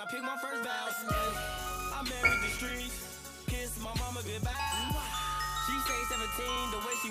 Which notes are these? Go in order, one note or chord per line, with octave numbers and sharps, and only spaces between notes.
F5
C5
F5
A#4
F#5
F5
D#5
F#5
D#6
D#6
F6 C#7 D7
A5
F#7
D#6
A#6
E6
D7
F7
C6
E7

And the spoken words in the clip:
I picked my first vow. I married the streets, kissed my mama goodbye. She say 17, the way she